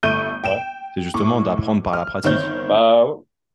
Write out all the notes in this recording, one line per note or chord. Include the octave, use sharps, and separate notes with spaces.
G1 A3 C#6 G6 D7 D#7
G5 D7 E7
A2 C#6 D6
F6
G1 D#3 C4 C#5 G6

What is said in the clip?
Ouais. C'est justement d'apprendre par la pratique. Bah